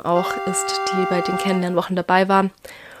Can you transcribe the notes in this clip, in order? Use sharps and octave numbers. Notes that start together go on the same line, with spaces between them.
G4 F5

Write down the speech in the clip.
auch ist, die bei den Kennenlernwochen dabei waren.